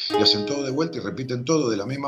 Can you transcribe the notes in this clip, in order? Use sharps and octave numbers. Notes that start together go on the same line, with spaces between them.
D#4 F4 G#4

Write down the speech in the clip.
y hacen todo de vuelta y repiten todo de la misma